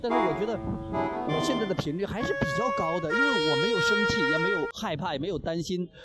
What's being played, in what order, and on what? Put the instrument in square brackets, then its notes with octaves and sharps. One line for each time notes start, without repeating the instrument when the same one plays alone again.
[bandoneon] A#3 E4 F#4 G#4 A#4 F5
A2
C3 F#3 G3 D4 E4 G#4
A3 B3
E2 C3 D#3 D5 C6 D6
[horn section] C#5
A#4